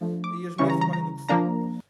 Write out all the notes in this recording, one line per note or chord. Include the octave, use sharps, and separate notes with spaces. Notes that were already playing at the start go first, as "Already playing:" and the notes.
Already playing: F3 A3 D4
D6
C#3 E3 G3 C#4 E4 C#6
A#5
A#5
A#5
F3 A#3 D4 A#5